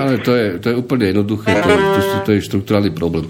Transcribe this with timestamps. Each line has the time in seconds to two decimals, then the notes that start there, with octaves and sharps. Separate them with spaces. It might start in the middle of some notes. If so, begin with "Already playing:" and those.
1.46 A3
1.54 G#2
1.61 F3
1.68 G#3
1.76 G3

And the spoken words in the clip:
Ale to je, to je úplne jednoduché, to, to, to, to je štruktúrálny problém.